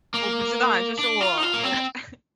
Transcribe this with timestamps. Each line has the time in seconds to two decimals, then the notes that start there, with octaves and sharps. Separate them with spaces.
0.14 A#3
0.99 D4
1.21 F4
1.38 D#4
1.43 F4
1.54 A#3
1.64 C4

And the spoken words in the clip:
我不知道啊，就是我我，